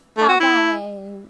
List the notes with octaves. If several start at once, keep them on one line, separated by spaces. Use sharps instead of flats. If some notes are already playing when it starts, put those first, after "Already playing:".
A3
F#4
E4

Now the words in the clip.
大概